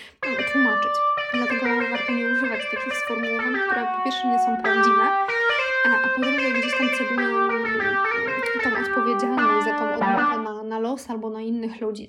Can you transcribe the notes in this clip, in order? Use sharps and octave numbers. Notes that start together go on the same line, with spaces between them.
C5
D5
D5
D5
C5
A#4
C5
D5
C5
C5
C5
D5
C5
D5
D5
D5
A4
G4
F#4
G4
A#4
D5
C5
D5
C5
C5
D5
C5
D5
C5
G4
A#4
A4
G4
A4
A#4
C5
A#4
A4
G4
D4
G3
D4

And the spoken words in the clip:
mm, tłumaczyć. Dlatego warto nie używać takich sformułowań, które po pierwsze nie są prawdziwe, e, a po drugie gdzieś tam cedują mm, tą odpowiedzialność za tą odmowę na, na los albo na innych ludzi.